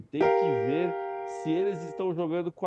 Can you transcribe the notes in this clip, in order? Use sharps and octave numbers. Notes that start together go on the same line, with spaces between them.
G4 A#4 F5